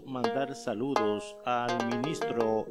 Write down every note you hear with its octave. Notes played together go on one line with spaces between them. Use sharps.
A#3
G#3
F3
G3
G#3
G#3
A#3
G#3